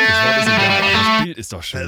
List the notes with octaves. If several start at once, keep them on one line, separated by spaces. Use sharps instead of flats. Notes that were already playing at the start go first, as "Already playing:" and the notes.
Already playing: A3
A3
G3
G3
G3
A3